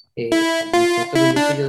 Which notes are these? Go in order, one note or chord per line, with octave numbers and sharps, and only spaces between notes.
E4
F4
E4
D4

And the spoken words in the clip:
eh, nosotros, Luz y yo,